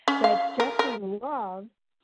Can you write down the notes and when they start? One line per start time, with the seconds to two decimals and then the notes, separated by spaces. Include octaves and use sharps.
0.08 C#4
0.24 F5
0.60 A#4
0.79 A#4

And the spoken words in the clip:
that Jesse Love